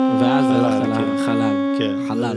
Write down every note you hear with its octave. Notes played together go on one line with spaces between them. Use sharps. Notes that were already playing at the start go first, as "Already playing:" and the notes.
Already playing: C4
C#4